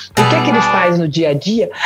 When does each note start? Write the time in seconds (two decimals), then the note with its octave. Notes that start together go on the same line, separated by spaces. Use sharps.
0.17 B2 G3 G#4 A4
0.53 D4